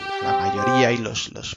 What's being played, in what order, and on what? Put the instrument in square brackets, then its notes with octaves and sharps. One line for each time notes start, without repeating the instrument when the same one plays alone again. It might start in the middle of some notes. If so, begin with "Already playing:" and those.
Already playing: [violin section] G4
[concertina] C4
G4 C5 G5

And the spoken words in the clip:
la mayoría y los,